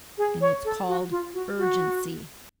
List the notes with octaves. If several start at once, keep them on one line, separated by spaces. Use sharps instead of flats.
G#4
C#5
A4
F#4
F4
F#4
F#4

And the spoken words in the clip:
And it's called urgency.